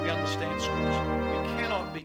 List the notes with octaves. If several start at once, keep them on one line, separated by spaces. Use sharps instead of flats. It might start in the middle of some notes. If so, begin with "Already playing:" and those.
Already playing: G2 G3 D#5
D#2 D#3 G3 C5
C5
F5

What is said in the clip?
we understand Scripture. We cannot be